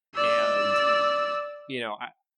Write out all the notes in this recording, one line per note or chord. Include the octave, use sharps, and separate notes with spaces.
D5 E6